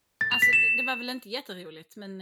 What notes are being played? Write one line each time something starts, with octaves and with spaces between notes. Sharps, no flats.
A6
F7
B6
E7